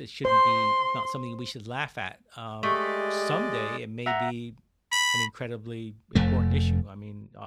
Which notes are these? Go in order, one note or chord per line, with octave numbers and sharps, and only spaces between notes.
C5 C6
G#3 A3 G4 D5 D#5
E5 F#5 A#5
B5
F1 F2 A3